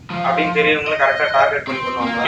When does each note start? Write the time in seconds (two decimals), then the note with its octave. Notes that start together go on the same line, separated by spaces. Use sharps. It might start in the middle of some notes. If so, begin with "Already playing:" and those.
0.10 F3
0.87 D#5
1.67 C4
2.01 A#3